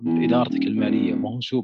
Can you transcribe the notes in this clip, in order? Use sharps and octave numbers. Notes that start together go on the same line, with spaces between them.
E2
D#1
D1